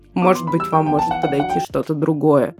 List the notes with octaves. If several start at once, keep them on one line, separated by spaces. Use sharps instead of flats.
B3 D6
E3 C6
B5
G3 E6
E3 G5
B3 G5
A5
E3 F#5
D4 F#5
F#3 F#5
G5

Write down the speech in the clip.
может быть, вам может подойти что-то другое.